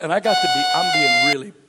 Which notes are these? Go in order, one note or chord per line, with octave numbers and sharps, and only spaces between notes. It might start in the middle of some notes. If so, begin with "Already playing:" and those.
F#5
F5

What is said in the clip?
And I got to be, I'm being really,